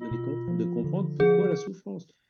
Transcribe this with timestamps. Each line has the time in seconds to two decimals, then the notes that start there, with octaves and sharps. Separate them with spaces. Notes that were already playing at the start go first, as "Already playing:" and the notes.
Already playing: F4
0.11 B2
0.48 F3
0.84 D3
1.20 F3 G#4